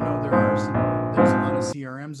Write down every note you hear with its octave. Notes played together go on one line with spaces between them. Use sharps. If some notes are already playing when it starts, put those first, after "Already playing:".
Already playing: A#1
G#2 F3 C4
A#1
G#2 F3 C4